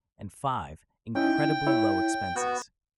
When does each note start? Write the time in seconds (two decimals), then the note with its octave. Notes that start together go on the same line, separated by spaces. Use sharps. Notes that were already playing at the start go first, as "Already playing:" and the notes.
1.15 C#4 D#4 E4 G5
1.67 E4 C#5
2.36 B3 F#4 F#6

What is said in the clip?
And 5. Incredibly low expenses.